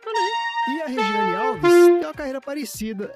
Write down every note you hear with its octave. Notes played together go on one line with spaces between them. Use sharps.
A#5
A4
F4